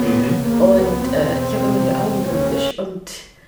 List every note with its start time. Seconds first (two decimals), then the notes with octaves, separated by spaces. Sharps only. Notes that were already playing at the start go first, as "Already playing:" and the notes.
Already playing: D#2 C#3 B3
0.44 C#2 C#3 A#3
0.75 B3
1.04 E2 B2 C4
1.65 E2 C3
2.24 D#2 C#3 C#4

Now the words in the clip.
Mhm. Und äh, ich habe immer die Augen gewischt und